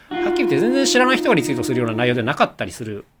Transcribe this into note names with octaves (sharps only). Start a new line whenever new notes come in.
D#4 F4 F#4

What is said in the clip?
はっきり言って全然知らない人がリツイートするような内容ではなかったりする